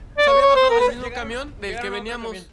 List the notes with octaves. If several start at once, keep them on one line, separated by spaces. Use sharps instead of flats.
D5
C#5
C#5
C5
A#4
B4